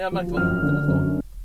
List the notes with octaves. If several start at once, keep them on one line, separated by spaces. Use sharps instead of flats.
F3
F#2 F6
D3
F#2